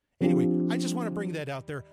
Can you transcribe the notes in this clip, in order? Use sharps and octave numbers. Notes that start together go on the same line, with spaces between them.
F3 C4 D4 F4 G4